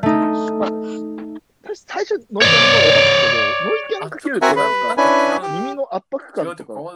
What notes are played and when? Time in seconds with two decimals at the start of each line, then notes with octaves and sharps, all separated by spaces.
0.03 A3 D#4
2.42 C#5 D5
4.42 C4 F#4 A#4 E5 F#5 G#5
4.56 B4
4.97 C#4 D4 E4 B4 G#5
5.42 G4